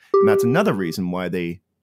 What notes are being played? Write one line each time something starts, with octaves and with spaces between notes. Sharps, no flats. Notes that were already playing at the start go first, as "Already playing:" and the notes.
G4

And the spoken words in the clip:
And that's another reason why they